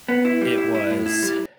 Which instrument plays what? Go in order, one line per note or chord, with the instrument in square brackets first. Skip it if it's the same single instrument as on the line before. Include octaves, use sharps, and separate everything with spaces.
[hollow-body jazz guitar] B3
E4
G3
E4
E4
A2
E4
G3